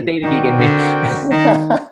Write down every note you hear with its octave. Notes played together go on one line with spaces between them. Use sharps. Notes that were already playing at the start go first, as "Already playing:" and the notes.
D#3 C4 F#4 A#4 D5 G5
D3
D#3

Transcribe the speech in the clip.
data geek in me.